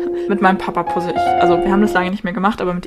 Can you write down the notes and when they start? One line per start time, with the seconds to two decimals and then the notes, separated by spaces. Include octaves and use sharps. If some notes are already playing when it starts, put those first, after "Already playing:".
Already playing: F3 C#4 F4 B4
0.11 G#4
0.30 A#4
0.49 A#4
0.68 B3
0.87 F3 G#5
1.06 F3
1.16 F5
1.25 F3 F#5
1.38 F5
1.45 G#4
1.64 D#4
1.83 D#4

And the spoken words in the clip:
mit meinem Papa puzzle ich, also wir haben das lange nicht mehr gemacht, aber mit